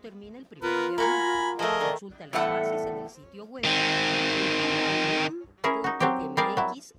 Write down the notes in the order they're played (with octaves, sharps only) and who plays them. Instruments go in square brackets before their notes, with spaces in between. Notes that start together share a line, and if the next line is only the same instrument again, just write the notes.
[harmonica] B3 A#4 B4 [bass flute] F4
[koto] A#3 F#4 A#4 [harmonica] G#5 A#5 B5
[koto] F3 A3 [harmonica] G#4 A#4 D#5
[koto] D#3 [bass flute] D5
[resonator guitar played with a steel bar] E2 A2 G3 A3 A4 F#5
[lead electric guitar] D#3 C4
[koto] C#4 E4 G#4 A#4
D#4 F#4
F#3 C4 G4
G3 G#4 A#4 D5 F5
F#3 E4